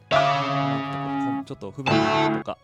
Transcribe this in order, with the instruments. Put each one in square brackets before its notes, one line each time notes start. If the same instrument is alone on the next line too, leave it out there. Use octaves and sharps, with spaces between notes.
[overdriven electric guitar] C#4 F5 [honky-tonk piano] E5 D6
[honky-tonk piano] D2 A2 [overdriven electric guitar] E5 A5